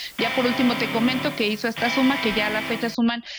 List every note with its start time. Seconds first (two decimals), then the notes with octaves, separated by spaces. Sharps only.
0.20 D3 F#3 C4 E4
1.78 E3 C4 E4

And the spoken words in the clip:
Ya por último te comento que hizo esta suma, que ya a la fecha suman